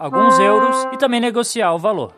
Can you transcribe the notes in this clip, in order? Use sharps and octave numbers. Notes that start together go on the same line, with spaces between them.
C4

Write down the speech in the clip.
alguns euros e também negociar o valor.